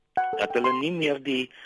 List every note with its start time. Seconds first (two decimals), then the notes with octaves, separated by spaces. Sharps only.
0.17 F#5
0.33 A4
0.50 G5
0.64 C6